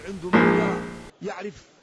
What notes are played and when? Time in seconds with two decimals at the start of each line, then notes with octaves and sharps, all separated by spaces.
0.33 A#1 G#2 F3 A#3